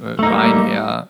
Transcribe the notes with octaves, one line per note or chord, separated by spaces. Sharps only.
G3 A3 A#3 D#4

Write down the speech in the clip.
äh, Ryanair